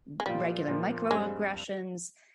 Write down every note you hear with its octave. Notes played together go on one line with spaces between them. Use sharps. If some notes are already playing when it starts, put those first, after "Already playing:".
G#3
A#2 F3 G3 A#3 F4
A#2 F3 A#3 F4
G2 G3 G#3 C4